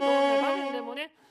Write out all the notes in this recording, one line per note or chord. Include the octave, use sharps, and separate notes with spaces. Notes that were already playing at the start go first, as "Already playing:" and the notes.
Already playing: C#4 C#5